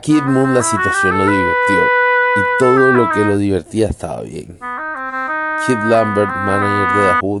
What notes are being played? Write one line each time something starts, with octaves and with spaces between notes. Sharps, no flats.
B3
C4
C4
E4
F#4
G4
A4
B4
A4
G4
E4
D#4
B3
D#4
C4
C4
D#4
B3
C4
B3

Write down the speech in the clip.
Kid Moon la situación lo divirtió y todo lo que lo divertía estaba bien. Kid Lambert, manager de The Who,